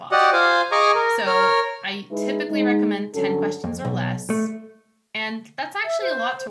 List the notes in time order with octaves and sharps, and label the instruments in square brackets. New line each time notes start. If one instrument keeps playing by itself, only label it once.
[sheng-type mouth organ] F#4 G4 D5 D#5 F#5
F4 C5 F5 G#5
G#4 D#5 G#5 A#5 C#6 D6
A#4
A#4 C#5 F6
[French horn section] G#3 D#4 E4 B4
G#3 D#4
G2 D3 F#3 C#4 A4
[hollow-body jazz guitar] F2
B1
A3
[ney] E5
C5